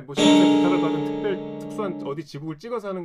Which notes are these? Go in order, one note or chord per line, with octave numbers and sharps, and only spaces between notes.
D3 F#3 G#3 C#4 A#4